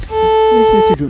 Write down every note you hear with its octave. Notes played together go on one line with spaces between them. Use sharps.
A4